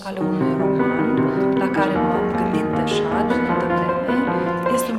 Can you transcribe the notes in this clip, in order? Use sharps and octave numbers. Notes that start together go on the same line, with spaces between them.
D#3
C3
G3
B3
D#3
C3
G3
B3
D#3
D#2
G#3
D#2
D#3
D#2
G#3
D#2
B3
F3
F4
C5
B3
F3
F4
C5